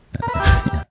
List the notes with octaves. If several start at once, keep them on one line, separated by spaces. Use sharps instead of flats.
A#4
B4
E5
G4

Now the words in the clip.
Eh, ja.